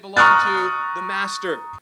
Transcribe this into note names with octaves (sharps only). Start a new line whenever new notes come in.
A#5 C#6 D#6 F6 F#6 A6